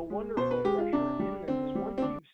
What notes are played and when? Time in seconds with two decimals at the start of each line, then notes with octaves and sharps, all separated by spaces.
0.10 G#3
0.37 B2 C5
0.51 B4
0.65 G#3 G4
0.78 F4
0.93 C3 D4
1.19 G3
1.48 D3 C4
1.75 G3
1.98 C4
2.02 D3 D4